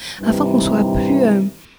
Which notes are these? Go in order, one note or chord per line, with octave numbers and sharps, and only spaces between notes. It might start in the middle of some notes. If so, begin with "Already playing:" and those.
G2 C3 D#3 E3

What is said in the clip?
afin qu'on soit plus euh,